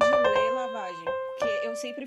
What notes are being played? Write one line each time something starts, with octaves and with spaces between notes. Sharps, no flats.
D5
D5
C5
C5
C5
D5